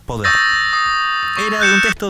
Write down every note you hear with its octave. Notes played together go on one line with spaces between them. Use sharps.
C#6 D#6 E6 G6 A6 A#6
D#6
C#6
F#6 G6 C#7 E7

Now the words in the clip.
poder. Era de un texto